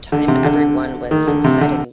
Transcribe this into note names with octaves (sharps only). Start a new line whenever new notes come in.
D3
C3
D3
D#3
D3
C3
D3